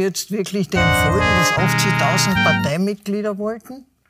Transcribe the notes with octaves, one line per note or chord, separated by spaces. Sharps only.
D#1 G#1 F2 D4 C5 D#5 F#5
G#4
B2 D#3 G3 G#3 A#5 F6
G#2 F#3 A#3 G5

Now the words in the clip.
jetzt wirklich dem folgen, was 80.000 Parteimitglieder wollten?